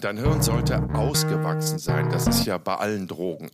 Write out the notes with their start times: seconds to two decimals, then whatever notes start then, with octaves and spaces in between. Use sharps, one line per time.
0.25 B1 D3 D#3
0.89 D2 D3
1.14 D#3
1.88 B2 D#3
2.26 F1 A#3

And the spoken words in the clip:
Dein Hirn sollte ausgewachsen sein. Das ist ja bei allen Drogen.